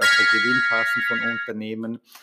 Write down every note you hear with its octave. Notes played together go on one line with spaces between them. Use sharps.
F6 G#6 A#6 B6 C#7